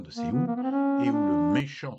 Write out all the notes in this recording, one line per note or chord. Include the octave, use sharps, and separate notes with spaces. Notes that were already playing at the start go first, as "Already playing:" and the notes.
A#3
B3
A#3
B3
C4
C#4
C#4
D4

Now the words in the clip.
de Séoul et où le méchant